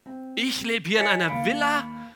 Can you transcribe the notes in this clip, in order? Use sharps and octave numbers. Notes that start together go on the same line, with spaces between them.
C4
C#5 D#5 G#5 A6 B6 C#7
D#2 F5 B5 D7